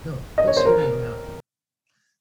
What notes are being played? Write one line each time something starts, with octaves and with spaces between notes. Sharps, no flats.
D#5
C#5
C5
A#4